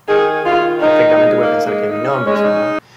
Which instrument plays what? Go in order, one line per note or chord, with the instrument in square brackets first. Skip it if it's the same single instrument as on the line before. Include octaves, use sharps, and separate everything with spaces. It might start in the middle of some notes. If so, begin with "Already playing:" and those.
[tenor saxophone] D#3 [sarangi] G#4
[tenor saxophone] D#3 [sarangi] F4
[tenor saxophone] D#3 [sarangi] D#4
[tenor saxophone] G#3
A#3
G#3
D#4
C#4
[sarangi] G#3 [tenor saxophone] C#4
[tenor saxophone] D#4